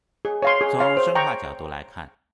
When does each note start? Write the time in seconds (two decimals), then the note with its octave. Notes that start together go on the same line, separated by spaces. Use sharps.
0.25 G#4
0.42 C#5 F5 C6
0.61 G#4
0.79 C#5 F5 C6
0.97 C5
1.15 G5 A#5 C#6